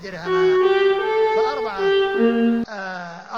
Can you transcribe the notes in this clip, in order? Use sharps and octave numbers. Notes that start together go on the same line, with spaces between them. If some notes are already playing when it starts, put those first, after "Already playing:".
F#4
G4
A4
G4
A#3